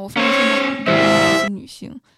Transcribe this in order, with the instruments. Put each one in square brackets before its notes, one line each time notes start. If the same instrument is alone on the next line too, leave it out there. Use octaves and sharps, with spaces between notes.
[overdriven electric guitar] C#4 C5 [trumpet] C#5
[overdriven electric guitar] D#2 G#2 [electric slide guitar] E4 G4 C5 [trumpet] E5